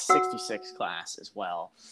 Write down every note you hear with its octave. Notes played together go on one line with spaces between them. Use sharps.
F#4 F#5 E6